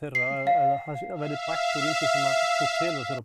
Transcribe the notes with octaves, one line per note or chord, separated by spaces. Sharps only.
C7
F5
E5 F5